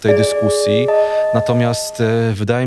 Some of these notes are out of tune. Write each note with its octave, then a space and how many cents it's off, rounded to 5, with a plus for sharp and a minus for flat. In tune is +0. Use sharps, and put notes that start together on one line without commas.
G#4 +0 D5 -10
D#5 +5 A5 +0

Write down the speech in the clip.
tej dyskusji, natomiast wydaje